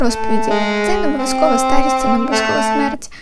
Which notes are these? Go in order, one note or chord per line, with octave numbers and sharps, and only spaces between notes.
A3
G#3
C4
A3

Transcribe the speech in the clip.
розповіді. Це не обов'язкова старість, це не обов'язкова смерть,